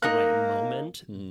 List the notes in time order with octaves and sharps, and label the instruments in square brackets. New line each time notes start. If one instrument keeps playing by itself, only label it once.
[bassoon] A#3 [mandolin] D#4 A#4 F#6